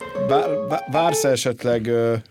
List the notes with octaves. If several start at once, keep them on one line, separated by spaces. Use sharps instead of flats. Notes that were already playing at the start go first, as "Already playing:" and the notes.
C5
C#5
G#4
C#5
G5
G#5
A4